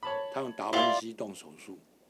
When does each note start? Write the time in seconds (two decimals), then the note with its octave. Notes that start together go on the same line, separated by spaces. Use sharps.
0.03 C#5 A5 B5
0.73 E4 F4 G4 A#4 D5